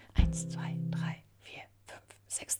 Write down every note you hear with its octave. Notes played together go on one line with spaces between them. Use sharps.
C3 E3